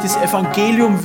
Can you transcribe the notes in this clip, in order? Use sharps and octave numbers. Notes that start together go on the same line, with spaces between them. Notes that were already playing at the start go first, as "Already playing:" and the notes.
Already playing: C#3 F#4 G#4
G#3 C#4
C#3 G#4
F#4
G#4
F#4
G#3 C#4